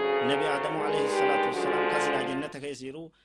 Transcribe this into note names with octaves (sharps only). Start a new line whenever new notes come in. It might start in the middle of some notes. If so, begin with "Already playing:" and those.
Already playing: D2 C#3 F#3 G#4
G2 D#3 G#3 G#4
G4
D2 D3 F3 G#3 F#4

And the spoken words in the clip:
nabi aadamu alayhi salaatu wassalaam ka silaa jannata keessa jiru